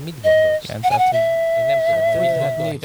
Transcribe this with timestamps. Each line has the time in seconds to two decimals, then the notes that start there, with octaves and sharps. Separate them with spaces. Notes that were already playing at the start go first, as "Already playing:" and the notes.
0.24 D#5
0.83 F#5
0.91 G#5
0.98 F#5
1.13 E5